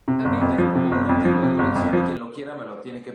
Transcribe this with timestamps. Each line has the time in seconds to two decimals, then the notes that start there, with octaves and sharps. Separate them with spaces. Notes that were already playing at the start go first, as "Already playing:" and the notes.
0.08 C3
0.25 G1
0.41 F2
0.58 F3
0.75 C3
0.92 G1
1.09 F2
1.25 F3
1.43 C3
1.59 G1
1.75 F2
1.93 F3